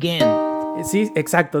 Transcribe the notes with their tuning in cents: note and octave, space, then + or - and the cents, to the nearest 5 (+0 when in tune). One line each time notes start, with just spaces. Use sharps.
D#4 +0 G4 +0